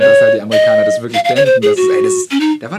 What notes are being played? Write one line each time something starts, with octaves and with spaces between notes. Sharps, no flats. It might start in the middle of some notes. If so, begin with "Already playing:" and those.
Already playing: C#5
D#5
F5
F5
C#5
C5
G#4
F#4
C#4
D#4